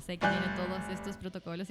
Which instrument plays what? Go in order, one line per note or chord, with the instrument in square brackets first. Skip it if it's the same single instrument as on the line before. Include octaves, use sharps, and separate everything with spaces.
[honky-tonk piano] F1 G3 D5 G#5 F#6 G6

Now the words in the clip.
sé que tiene todos estos protocolos